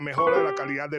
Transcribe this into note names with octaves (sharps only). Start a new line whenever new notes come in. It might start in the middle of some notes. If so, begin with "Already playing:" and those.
C#6
B4
G4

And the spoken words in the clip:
mejora de la calidad de